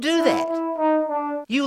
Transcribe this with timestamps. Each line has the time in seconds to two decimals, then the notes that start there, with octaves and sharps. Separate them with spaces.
0.16 E4
0.47 E4
0.77 D#4
1.09 D4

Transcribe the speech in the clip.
do that. You